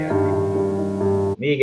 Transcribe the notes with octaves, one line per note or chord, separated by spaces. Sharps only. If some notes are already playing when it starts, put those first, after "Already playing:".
Already playing: D#3
G2
G2
G3
D#3
G2